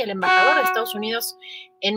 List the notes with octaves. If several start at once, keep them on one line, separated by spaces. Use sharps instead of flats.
F#4